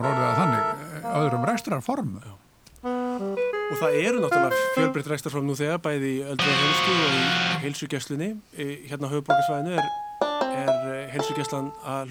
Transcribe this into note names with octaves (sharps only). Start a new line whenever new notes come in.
A4 A#4 E5
A#3
B3
G3
B4
G#4
B4
B4
F4
C5
C4
F3 F#4
F5
G#5
D4
C4
E5
A4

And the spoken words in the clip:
er orðið að þannig eh, öðrum rekstrarformu. Og það eru náttúrulega fjölbreytt rekstrarform nú þegar bæði í öldruna þjónustu og í heilsugesslunni. Hérna á höfuborgarsvæðinu er, er heilsugeslan að